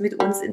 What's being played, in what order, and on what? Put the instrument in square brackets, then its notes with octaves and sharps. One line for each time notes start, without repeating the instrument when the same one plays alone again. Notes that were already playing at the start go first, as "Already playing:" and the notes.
[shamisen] G3